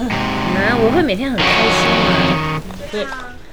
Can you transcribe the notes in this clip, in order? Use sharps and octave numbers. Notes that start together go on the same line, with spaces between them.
G#2 C3
F2 D#3 F#3 C#4